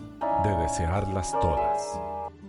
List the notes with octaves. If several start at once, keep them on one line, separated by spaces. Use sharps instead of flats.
C#4 D#4 E4 D5
C#4 A#4 C5 D5
G#4 E5 G#5 C6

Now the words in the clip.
de desearlas todas.